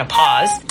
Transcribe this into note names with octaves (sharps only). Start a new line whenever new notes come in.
A#5
G#5